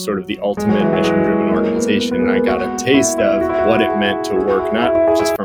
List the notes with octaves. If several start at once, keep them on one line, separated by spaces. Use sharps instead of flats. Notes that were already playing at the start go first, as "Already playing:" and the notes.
Already playing: F#3
G#3
F#3
E3
F#3
G#3
A#3
B3
A#3
B3
G#3
A#3
B3
F#4
E4
E4
F#4
E4
F#4
G#4
G#4
F#4
E4
F#4
E4
E4
G#4
E4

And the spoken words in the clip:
sort of the ultimate mission driven organization. And I got a taste of what it meant to work, not just for